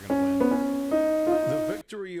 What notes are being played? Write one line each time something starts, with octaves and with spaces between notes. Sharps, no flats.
C#4
B3
C#4
D#4
F4
D#4